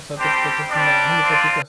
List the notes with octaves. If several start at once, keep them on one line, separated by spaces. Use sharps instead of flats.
G3 C4 D4 G4 C5
G3 C4 D4 G4 D5
C4 F4